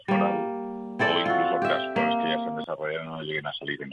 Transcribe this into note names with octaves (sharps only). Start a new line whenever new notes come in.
G3 A#3
C4 E4 A4 D5
F4 F#4
G4 E5
A#3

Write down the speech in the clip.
floral o incluso que las flores que ya se han desarrollado no lleguen a salir en